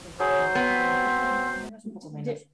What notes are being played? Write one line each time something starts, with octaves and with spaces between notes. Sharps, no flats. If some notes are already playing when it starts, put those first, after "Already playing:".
F#3 G#4 C5
B3 C4